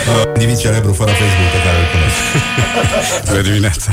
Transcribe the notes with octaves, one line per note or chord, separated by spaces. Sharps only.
D3 F#4 A#4
A#3 B3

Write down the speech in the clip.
individ celebru fără Facebook pe care îl cunosc. Bună dimineața!